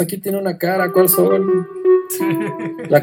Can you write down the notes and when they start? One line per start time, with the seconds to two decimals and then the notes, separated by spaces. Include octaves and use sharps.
0.77 G4
0.95 F#4
1.13 G4
1.30 G4
1.48 F#4
1.85 F#4
2.20 E4